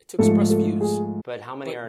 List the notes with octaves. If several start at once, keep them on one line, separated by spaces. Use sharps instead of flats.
G#2 F3 A3 A4
A4
G#4